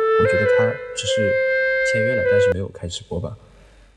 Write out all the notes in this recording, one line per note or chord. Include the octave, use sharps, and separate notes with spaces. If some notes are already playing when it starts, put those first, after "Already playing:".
Already playing: A4
C5
B4
C5
B4